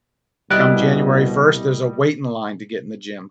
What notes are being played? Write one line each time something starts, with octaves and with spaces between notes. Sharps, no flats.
C2 B2 G3 E4 D5 D#5 F#6